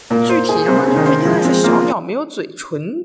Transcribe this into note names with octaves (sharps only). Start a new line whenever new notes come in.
A#2 A#3
C5
G#4
C3 C5
C#3
C3 C#4
D#3
C5
F3 G#3
G#3 C4
A#3 F4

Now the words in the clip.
具体，然后就是又但是小鸟没有嘴唇，